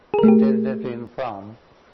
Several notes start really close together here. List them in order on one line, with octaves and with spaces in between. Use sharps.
G#4 A#4 A3 G4